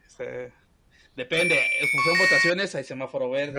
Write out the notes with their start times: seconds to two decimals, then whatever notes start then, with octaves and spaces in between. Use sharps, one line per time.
1.37 D7
1.83 C#7
1.98 C#6
2.15 A#6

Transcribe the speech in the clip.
este, depende. Pues son votaciones, hay semáforo verde.